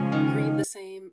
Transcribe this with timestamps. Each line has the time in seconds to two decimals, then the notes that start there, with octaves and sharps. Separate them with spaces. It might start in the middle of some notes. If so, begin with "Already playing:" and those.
Already playing: C#3 F3 G#3 C#4
0.12 D#3